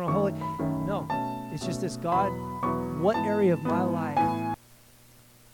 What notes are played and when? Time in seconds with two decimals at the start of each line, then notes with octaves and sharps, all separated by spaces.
0.08 F#2 D#3 A3 C#4 C#6
0.41 B5
0.58 F#2 D#3 A3 C#4
1.10 B2 A3 C#4 A5
1.61 B2 A3 C#4
2.12 E2 B2 F#3 B3 B5
2.63 E2 B2 F#3 B3 C#6
3.14 G#2 E3 B3 A5
3.65 G#2 E3 B3
4.17 A2 E3 B3 G#5